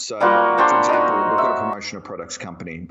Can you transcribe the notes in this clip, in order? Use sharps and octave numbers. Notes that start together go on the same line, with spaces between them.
G3 A#3 F4 F#4
D4 G4 C5 C#5
D#4 F#4
E5